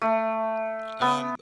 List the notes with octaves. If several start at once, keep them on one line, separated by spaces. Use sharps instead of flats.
A3
B3